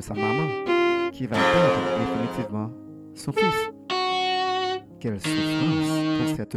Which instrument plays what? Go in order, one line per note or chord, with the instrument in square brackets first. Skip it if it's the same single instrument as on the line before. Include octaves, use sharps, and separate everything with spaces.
[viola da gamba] G4
F4
[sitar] F2 G#2
[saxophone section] A4
[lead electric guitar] F#4
D#3